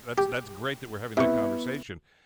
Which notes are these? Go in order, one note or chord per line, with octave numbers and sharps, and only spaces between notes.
G4
C3 B3 E4 C#6